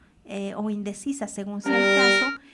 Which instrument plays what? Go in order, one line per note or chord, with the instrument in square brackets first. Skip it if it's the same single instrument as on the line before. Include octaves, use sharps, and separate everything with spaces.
[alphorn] G3 [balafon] C#4 [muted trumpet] A#4